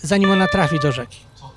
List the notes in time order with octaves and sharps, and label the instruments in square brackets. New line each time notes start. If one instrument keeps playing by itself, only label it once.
[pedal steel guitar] D5